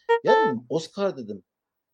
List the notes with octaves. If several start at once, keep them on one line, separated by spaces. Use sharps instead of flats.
A#4
A4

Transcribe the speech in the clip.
Ya dedim Oscar dedim.